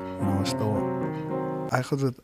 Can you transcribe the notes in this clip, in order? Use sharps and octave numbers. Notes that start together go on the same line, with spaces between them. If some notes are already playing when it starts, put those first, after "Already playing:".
Already playing: F#2
C#3 F3 C4
C3
F#3 C4
D#3
F#3 C4